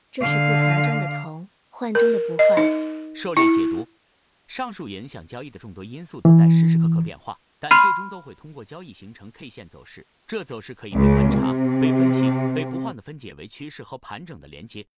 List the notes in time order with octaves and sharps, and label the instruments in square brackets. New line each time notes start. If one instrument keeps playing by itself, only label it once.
[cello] D3 F5
[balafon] A#4
D#5
D#4
E4
[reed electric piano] E3
[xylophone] B5 C6 F6 C7 D#7
[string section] C#2
C3